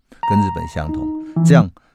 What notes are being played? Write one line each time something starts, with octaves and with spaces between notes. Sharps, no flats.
A#5
D#4
E3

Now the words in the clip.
跟日本相同，这样